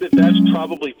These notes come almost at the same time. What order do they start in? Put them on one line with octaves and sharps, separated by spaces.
C#4 F#3 G#3